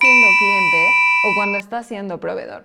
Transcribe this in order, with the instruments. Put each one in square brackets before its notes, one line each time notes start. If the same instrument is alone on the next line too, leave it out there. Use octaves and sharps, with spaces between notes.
[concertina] B5 [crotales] D7 E7